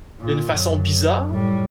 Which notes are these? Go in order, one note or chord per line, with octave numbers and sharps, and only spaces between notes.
A#2
F#2
A2 G3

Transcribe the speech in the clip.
d'une façon bizarre.